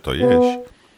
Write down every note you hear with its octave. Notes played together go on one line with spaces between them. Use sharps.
B3